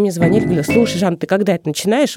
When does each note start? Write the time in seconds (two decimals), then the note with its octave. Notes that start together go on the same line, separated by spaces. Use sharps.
0.21 D#1 B2 D3 F3 B6
0.68 G#1 C5 C#7 E7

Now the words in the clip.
мне звонили, говорили, слушай, Жан, ты когда это начинаешь?